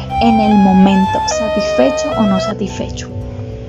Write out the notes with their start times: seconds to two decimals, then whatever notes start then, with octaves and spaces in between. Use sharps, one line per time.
0.12 G5
0.51 G#5
0.91 A5
1.31 D#5
2.11 E5